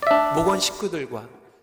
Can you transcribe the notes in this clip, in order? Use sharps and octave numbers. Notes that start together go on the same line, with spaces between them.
D4 D5 E5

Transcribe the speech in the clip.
목원 식구들과